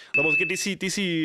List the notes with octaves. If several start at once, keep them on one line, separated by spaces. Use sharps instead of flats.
E7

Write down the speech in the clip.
lebo keď ty si, ty si